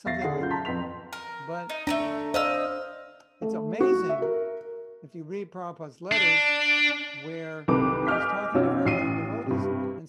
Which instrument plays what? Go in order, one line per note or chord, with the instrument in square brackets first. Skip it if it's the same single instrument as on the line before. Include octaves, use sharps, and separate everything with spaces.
[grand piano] E2 E5 F5 A6 A#6 C7
D3 G#4 E5 F#5 C7
F#2 F4 G6
A5 A#5 C6 B6
F2 B4 C6 B6 F7
[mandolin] A#4
D#4
[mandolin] A3 C4 A#5 [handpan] D4
[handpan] C5 D5 [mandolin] D#5 F5 E6
[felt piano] A3
F#4
E5
A#4
[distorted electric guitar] D4
[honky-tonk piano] C2 D#3 A4 B4 D6
D#5 G#5 D6 F6 G6 B6
B1 F#2 F4 F#4 C#5 E6
A1 C7 D#7
G2 C3